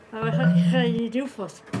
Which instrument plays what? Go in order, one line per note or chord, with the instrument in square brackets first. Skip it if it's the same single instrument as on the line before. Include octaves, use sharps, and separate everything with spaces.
[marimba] D#3
E3
F3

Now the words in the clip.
Uh, what can you do for us?